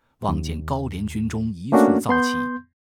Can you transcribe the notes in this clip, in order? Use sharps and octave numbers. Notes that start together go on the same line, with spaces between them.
D#2
A3 A#3 C#4 D4 F#4
B3 C6 G6